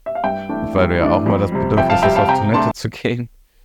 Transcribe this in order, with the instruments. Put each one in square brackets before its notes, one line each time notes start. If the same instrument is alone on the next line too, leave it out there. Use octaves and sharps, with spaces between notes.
[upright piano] E5
F5
G2 E5 G5
E3 A3 D4
G2
E3 A3 D4
F2
C3 G3
F2 E5 G5
F5 A5
C3 G3 E5 G5
F5 A5
C3 G5 A#5
A3 D4 A5 C6